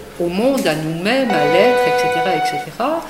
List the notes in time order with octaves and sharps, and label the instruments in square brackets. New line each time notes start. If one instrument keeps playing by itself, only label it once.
[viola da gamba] B4 [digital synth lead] F#5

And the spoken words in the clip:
au monde, à nous-mêmes, à l'être, etc., etc.